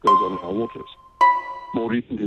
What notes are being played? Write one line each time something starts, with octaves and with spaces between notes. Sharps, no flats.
C6
B5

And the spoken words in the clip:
goes on in our waters. More recently,